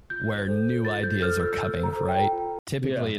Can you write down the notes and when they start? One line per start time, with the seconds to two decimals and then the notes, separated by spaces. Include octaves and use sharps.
0.10 F4 G6
0.29 C5
0.48 A4
0.67 F4
0.85 F4 A6
1.03 C5 G6
1.22 A4 F6
1.40 F4 E6
1.59 F4
1.77 C5
1.83 A#5
1.97 A4
2.08 G5
2.15 F4
2.33 F4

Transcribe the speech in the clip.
where new ideas are coming, right? Typically, yeah.